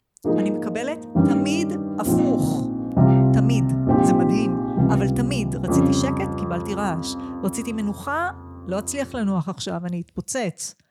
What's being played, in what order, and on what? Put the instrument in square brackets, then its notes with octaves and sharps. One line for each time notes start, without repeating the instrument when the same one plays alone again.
[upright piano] G#2 F3 A#3 D#4 G#4
G2 D#3 G3 C#4
A#1 G#2 F3 C4
C2 C3 G3 C4 F4
A#1 G#2 F3 C4 G4
C#2 C3 G3
F2 C#3 G3 C#4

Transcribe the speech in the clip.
אני מקבלת תמיד הפוך. תמיד. זה מדהים. אבל תמיד רציתי שקט, קיבלתי רעש. רציתי מנוחה, לא אצליח לנוח עכשיו, אני אתפוצץ.